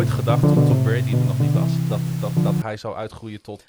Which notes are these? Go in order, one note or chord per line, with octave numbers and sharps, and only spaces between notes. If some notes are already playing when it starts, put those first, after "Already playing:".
Already playing: A2 C3
B2 D3
D3 F3
B2 D3
A2 C3
B2 D3
A2 C3
B2 D3
C3 E3
D3 F3